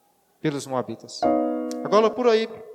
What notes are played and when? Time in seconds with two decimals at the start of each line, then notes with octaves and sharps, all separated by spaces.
1.22 B3 D#4 C#5 F5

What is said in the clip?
pelos Moabitas. Agora, por aí,